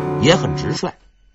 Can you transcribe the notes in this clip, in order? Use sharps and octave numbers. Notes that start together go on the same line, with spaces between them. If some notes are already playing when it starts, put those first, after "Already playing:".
Already playing: F2 D3 F#3 F#4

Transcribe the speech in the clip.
也很直率。